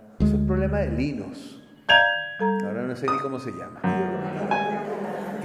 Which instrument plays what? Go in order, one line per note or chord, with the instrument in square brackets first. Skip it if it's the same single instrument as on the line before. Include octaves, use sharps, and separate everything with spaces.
[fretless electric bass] D2 G#3
[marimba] D5 F5 A#5 [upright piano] G6 G#6 F7
[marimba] G3 A4 A#5
[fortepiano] D#6
F#2
G#5